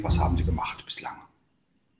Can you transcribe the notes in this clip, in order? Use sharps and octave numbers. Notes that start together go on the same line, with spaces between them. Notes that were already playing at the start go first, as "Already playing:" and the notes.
A#1 E2 D3 F3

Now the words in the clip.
Was haben Sie gemacht bislang?